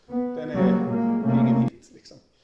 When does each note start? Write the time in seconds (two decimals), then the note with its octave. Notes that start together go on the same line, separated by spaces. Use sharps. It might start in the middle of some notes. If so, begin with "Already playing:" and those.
0.10 B3
0.54 C#3 F#3 G3 A#3
0.84 A#2 G#3 A#3
1.24 C3 A3 A#3 C#4